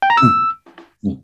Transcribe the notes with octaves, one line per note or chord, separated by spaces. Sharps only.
G5
A#5
E6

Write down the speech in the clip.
うん。うん。